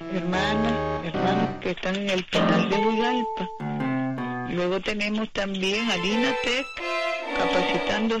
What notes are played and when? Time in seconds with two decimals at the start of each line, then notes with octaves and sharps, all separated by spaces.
0.01 E3
0.33 D#2 D#4 G#4 C#5
1.14 F#2 C3 G3 D4 D#4 F#4
2.34 F2 A2 G3 D#5
2.73 A4
3.60 D2
3.80 C3
4.18 B2
5.74 A4 C6
6.08 A4 B4 C5 G5 A5
6.37 E6
6.78 F4 C5 E5
7.23 B3 C#4 D4 E4 A#4 A5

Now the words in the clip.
hermanas, hermanos que están en el penal de Huigalpa. Luego tenemos también al INATEC capacitando